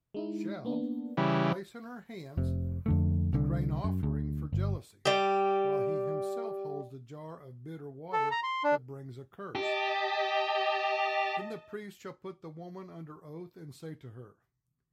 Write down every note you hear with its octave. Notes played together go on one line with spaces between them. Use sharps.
G#3 D#4 E4
A#3 B3 D4
C#3 E3 G3 B5
F1 C3
F2 D3 A3
C2 D3
F#2
D2
G1
G3 G4
A4
A#5
C6
D4
G4 D#5 A5